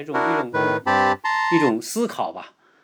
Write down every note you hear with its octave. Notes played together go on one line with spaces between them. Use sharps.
D4 E4 F#4 A#4
A2 D#3 B4
G2 C4 G4 A5 B5
A5 A#5 C6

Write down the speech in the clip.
一种一种。一种思考吧，